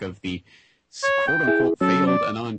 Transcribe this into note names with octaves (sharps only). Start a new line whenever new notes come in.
C#5
G5
E4 G#4
F#3 C#4 A4
D5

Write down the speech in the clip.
of the quote unquote failed Annan